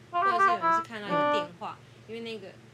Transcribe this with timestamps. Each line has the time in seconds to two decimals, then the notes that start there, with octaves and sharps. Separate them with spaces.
0.14 F4
0.22 G4
0.31 F4
0.39 G4
0.48 F4
0.62 E4
1.10 D4